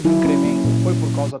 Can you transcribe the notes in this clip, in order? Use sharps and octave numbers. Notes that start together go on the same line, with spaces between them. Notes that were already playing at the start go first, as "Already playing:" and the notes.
F#3 E4
C#4
A#3
A#2